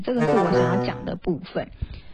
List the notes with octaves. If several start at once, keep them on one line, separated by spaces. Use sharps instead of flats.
D#3
D3
G3
F2
B2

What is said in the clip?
这个是我想要讲的部分。